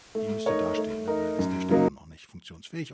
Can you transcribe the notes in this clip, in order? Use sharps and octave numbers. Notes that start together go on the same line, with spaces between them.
A3
D#4 A#4 C#5
A3
D#4 A#4
F#2
C#3 F#3 A#3 D#4